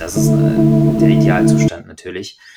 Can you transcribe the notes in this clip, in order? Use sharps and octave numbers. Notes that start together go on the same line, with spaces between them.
D3 A3 E4
D3 A3 E4
D3 A3 E4
D3 A3 E4